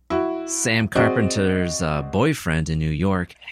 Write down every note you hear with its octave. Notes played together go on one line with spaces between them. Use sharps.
E4 F#4
C4 F#4 G#4 D5 D#5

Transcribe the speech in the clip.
Sam Carpenter's uh, boyfriend in New York,